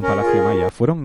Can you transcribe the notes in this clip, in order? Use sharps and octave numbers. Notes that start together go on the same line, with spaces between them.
C#4 A#4
F4 G#4
C#4